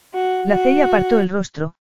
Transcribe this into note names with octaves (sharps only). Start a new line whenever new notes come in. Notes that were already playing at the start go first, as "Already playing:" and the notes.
F#4
F#4